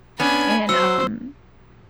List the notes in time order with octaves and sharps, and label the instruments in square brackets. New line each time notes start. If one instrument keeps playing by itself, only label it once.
[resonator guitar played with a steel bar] B3 C#4 D4 [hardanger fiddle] G#5 B5
[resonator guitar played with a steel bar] F#3 [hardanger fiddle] C5 [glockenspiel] E6